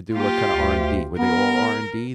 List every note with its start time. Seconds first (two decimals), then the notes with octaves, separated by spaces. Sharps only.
0.14 A#3 F4 G4
0.52 D2
1.18 B3 A#4